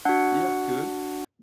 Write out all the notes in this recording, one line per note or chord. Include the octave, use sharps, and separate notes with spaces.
D4 F#4 F#5